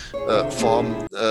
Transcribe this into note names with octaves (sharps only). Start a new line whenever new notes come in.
G#4 C#5
C3 D#3 D4 F4 A4 E5
D#2 A#2 G#3 D4 G#4 A5
E2 G#3 A#3 C#4 D#4 G4
E4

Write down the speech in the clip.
äh, Form